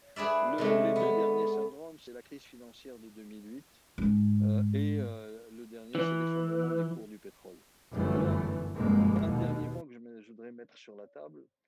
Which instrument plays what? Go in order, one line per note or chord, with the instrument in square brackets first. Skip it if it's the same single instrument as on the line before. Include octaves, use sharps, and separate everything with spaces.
[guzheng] G#4 B4 D5 E5
C3 G#3 A3
B3
[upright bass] G#2
[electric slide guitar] E3
[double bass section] G1 F#2 E3 A3
F1 G2 B2 G#3 A#3
D#2 B2